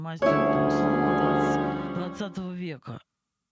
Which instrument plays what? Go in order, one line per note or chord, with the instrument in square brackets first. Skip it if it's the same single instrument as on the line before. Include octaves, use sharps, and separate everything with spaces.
[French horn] D2 [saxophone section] F3 G3 C#4 [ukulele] E4 C#5 [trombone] G#4